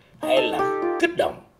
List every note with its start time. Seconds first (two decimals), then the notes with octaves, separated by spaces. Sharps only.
0.23 D#4
0.37 A4
0.59 G4
0.82 F4